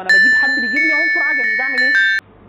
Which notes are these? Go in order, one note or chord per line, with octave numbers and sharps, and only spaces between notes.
A6
C#7
A#6
A6
G6